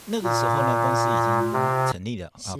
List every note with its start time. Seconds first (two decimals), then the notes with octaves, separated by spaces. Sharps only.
0.23 A#2
1.53 C3